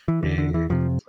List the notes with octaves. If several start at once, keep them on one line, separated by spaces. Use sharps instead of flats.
E3
E2 D3 E3
D3
E3
F2 C3 F3